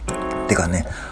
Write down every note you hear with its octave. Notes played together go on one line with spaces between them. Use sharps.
F#3 A3 C4 D#4 C#5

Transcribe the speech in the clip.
てかね、